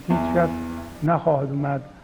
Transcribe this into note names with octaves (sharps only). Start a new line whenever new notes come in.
E2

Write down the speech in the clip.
هیچ کس نخواهد اومد